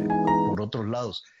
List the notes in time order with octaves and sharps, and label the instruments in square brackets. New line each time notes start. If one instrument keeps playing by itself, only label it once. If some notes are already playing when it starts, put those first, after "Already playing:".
Already playing: [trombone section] E3 G#3 B3 D#4
[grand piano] G#5
A#5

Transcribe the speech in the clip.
por otros lados?